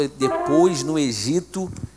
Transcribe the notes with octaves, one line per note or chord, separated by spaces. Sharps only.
G4
E4
F4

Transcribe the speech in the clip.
depois no Egito